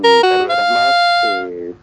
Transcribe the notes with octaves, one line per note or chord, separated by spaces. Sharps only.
A#4
F#4
F5